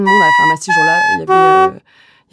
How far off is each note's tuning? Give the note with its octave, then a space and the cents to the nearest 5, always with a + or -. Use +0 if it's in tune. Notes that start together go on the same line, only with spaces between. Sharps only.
B5 -25
A5 -45
F#4 +40